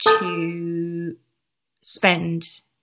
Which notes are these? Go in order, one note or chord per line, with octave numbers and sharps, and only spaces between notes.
A4 A5 D#6 G6 A6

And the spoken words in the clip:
to spend,